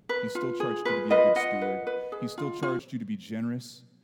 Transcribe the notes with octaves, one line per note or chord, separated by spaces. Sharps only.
B4
F4
G#4
F4 B4
F4 B4 D#5
F4 D#5 F#5
B4
B4
G#4
F4
F4